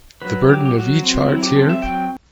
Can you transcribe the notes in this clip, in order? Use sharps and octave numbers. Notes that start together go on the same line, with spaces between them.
F#3 B4
F#3 G4
G4
F#3 F#4
C4
F#3 E4
G4
C4 A4
E5
F#3 G5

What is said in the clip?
the burden of each heart here.